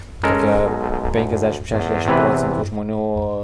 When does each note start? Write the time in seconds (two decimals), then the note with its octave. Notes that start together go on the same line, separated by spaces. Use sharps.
0.23 G#3 C#4 A4 A#4
0.63 B1
1.12 D2
1.71 E2
2.08 C3 E3 B4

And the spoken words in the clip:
kokia 50-60 procentų žmonių